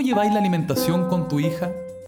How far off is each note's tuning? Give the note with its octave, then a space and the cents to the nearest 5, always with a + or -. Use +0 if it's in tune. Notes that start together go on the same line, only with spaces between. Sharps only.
G#5 -15
C4 -45
C5 -20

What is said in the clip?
lleváis la alimentación con tu hija?